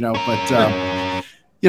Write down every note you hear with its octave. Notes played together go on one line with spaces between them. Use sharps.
C#4 A#4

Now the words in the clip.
know, but uh, you